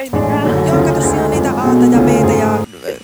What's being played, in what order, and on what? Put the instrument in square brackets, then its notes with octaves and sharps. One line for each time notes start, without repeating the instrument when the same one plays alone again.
[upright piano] A1 A2 G#3 D4
F#1 F#2 D3 F#3
D2 C#3 F3 A3 F4
D2 D3 G#3
G#1 F#2 F3 G#3
B2 G#3 B3 F#4 A4
D2 C#3 F3 A3 F4
G#2 F3 A3 F4 G#4